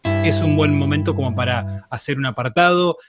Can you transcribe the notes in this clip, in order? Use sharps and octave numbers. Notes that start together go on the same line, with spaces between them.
G2 E4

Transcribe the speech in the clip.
es un buen momento como para hacer un apartado.